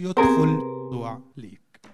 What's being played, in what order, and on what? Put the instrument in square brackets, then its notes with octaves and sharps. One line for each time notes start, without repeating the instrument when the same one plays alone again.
[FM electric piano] C3 B3 [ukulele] G#4 A#4 C5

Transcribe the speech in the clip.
يدخل موضوع ليك.